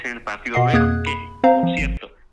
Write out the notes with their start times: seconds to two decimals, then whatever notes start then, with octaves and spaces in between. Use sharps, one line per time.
0.54 B2 D#5 F#5 C7
0.73 F2 A#3 G#4 D#6 F#6 G#6
1.06 B5
1.44 C4 C5 F5 A#5
1.63 F3
1.78 G#1